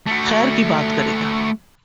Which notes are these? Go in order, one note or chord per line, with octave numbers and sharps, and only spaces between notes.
A3 F#4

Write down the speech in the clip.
خیر کی بات کرے گا۔